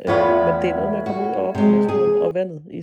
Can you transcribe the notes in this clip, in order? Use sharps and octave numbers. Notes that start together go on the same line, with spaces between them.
E2 A2 B3 C#4 F4 B5
F#4
C3 G#3
G#4